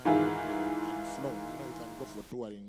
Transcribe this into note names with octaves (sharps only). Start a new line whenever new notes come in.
G#2 D#3 E3 E4 F4 G#4